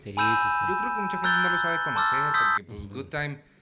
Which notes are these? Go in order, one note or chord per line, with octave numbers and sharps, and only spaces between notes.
G#5 B5 E6 G6 D#7 E7
A#5 E6 F#6 G6 A6 G7
A5 C6 D6 E6 F6 A6
C6 D#6 E6 G6 B6